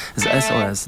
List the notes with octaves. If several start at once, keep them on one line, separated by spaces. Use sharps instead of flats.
A4 E5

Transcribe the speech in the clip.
z SOS